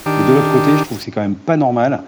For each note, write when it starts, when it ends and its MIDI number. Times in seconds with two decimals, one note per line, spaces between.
0.06 0.83 51
0.06 0.83 62
0.06 0.83 67